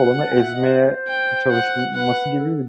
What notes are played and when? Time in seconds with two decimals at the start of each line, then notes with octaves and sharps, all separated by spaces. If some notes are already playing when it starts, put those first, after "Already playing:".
Already playing: F#5
0.21 A5
0.32 G5
0.42 E5
0.54 D#5
0.65 C5
0.86 C5
1.08 G5
1.51 F#5
1.95 B4 F#5
2.38 A4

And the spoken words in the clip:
olanı ezmeye çalışması gibi bir